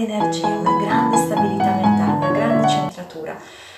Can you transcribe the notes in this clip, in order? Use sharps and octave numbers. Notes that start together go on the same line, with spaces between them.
E3 G#5
G#3 G#5
E3 B5
C#3 A5
E3 G#5
G#2 G#5
G#2 F#5
G#2 G#5
D3 A5
C#5
D3
D5
D3 E5
F#5